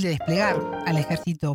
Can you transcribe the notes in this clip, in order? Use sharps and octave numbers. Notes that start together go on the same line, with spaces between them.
F5
D#5
D5
C5
G2 F3 A3 A#4
G5
D#5